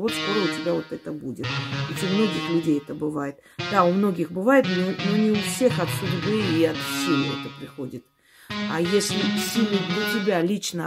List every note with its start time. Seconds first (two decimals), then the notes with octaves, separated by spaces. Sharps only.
0.09 D#3
1.44 B2
1.49 C#3
1.73 C#3
1.96 D#3
3.59 F3
4.65 F#3
5.00 F3
5.35 F#3
5.70 D#3
5.87 B2
6.05 C#3
6.22 D#3
6.40 A#2
6.74 C#3
8.50 G#3
8.85 G#3
9.10 F#3
9.21 G#3
9.37 F#3
9.56 G#3
9.73 F#3
9.90 G#3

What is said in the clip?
вот скоро у тебя вот это будет. Ведь у многих людей это бывает. Да, у многих бывает, но не у всех от судьбы и от сил это приходит. А если силы для тебя лично